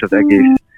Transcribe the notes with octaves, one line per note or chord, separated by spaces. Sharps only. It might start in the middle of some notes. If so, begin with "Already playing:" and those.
D4
C4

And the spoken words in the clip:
az egész